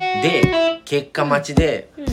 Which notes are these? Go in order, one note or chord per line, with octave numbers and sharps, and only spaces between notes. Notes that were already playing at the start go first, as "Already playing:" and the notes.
Already playing: F#4
E4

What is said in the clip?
う。で結果待ちで、うん。